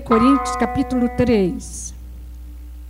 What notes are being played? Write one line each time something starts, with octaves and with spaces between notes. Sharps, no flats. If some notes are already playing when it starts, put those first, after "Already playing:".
B3 F#5 C6 D#6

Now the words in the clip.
Coríntios, capítulo 3.